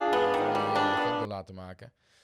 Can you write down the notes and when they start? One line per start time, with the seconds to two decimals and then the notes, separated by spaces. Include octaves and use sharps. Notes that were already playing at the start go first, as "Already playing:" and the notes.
Already playing: D4 F4 G#4
0.13 B3
0.34 D#3
0.55 G3
0.75 D4
0.97 B3